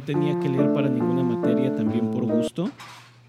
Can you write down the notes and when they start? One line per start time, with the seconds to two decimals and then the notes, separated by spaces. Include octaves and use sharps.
0.14 F3
0.57 A3 D4
1.00 F3
1.43 A3 D4
1.86 A2
2.29 A#3 D#4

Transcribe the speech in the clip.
tenía que leer para ninguna materia también por gusto,